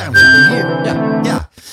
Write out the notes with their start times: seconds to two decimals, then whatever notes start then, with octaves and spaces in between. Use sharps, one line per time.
0.14 C3 G6
0.34 D3
0.51 E3
0.69 E3
0.96 A3